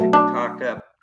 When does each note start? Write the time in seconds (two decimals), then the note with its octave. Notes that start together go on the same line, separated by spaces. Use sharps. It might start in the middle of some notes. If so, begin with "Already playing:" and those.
Already playing: B2 F#3 A3
0.13 D4